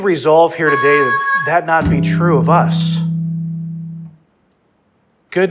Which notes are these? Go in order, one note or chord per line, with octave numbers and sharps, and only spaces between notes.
C#6 G#6
G2 E3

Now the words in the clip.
resolve here today that that not be true of us. Good